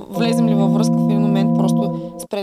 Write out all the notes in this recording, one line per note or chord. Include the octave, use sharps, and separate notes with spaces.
E3 F3 A#3 E4